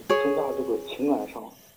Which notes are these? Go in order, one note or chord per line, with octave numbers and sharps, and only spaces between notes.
G#4 C#5